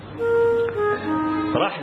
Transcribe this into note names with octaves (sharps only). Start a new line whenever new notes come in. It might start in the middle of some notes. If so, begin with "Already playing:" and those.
A#4
G#4
D#4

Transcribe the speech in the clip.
راح